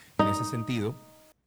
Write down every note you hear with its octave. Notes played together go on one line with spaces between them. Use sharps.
D#4